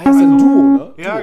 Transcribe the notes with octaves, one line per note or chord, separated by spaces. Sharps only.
C#4